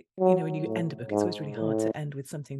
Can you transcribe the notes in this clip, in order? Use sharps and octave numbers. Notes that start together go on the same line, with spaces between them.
F#3
A2
G#2
A2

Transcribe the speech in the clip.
you know, when you end a book, it's always really hard to end with something